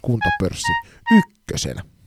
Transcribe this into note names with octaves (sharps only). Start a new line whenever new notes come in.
G#5
A#5
A#5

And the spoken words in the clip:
kuntopörssin ykkösenä.